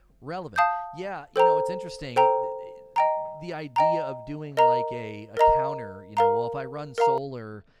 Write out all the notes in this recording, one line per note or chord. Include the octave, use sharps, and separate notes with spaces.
F5 A5 D#6 G6
A4 C5 G5 A#5
A4 C5 G5 A#5
D#5 G5 A#5
D#5 G5 A#5
A#4 D#5 A#5
A#4 D#5 A#5
A#4 F5 A#5
A#4 F5 A#5